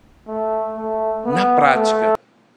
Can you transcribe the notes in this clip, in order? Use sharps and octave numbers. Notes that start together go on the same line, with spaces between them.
A3
A3
B3
A3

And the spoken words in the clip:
Na prática,